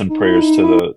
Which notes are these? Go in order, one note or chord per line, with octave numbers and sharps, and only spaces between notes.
D#4
E4
D#4
E4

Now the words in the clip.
and prayers to the